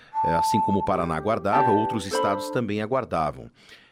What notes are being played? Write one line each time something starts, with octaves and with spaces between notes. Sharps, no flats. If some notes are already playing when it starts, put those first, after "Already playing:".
A5
G4
D4 G4 B4 A5
D4 A4 C5 B5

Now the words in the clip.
assim como o Paraná aguardava, outros estados também aguardavam.